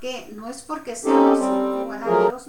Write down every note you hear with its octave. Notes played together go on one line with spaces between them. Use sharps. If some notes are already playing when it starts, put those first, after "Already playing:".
C4 C#4 D#4 G4 A4
G3 C4
F3 F#3 A3 G#4 A#4